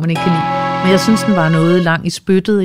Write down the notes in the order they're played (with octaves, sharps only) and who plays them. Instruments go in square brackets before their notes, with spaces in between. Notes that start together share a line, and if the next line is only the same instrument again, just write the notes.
[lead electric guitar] C3 F3 [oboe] E4 [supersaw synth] C#5 [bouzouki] G#5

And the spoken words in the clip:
man ikke kan lide. Men jeg synes, den var noget lang i spyttet.